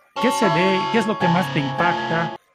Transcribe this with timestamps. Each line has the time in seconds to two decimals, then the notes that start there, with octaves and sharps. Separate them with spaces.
0.16 C#4 F#4 A5
0.42 E4 C#5
1.21 C#3 C5 G#5 A5
1.78 A3 F4 G#5